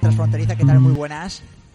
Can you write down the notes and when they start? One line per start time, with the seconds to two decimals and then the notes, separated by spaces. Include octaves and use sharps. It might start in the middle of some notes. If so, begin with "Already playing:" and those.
0.03 A2
0.62 C#3
0.71 C3